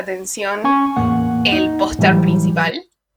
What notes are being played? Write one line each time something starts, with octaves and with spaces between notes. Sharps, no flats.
C#4 G#5 C#6
E2 A2 A#3 F#5
D#4
A2 E3 F#3 G3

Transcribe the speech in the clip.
atención el póster principal.